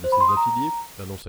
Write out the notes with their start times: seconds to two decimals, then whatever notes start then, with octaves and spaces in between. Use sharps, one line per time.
0.04 C5
0.12 B5
0.20 C6
0.29 D#6
0.37 A#5